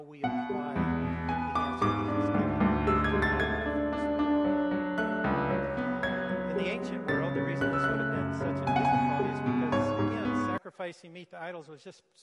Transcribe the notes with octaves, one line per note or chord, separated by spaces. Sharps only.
B2 F#5
G#3
E2
B2
B3 G#5
B3 D6
G#2 D6
D4
D2
D2
G#3 E6
G#6
G#3
A6
A3 G#6
D4
D4
D4
F#3
F#3
A3 F#6
C#2
F#3
B3
F#3 G#6
F#3
G#3
B3
C#3 A6
C#3
C#3 F#6
E6
A3 F#6
F#2
C#3
B2 G#5
F#5
G#5
B2
G#3
B2
G#2 C#5
G#2
B3